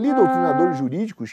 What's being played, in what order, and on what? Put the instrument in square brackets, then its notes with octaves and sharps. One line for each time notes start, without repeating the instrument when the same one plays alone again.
[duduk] C4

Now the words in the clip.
li doutrinadores jurídicos